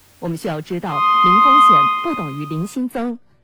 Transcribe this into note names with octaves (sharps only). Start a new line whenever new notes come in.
C6 D#6